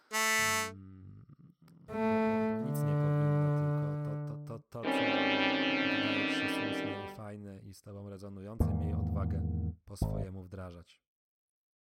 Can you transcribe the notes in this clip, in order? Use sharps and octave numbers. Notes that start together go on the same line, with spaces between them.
A3
A3
D3
B2 D3 D#3 G3 C4 C#4
E2 G#2 D#3 A#3
G#1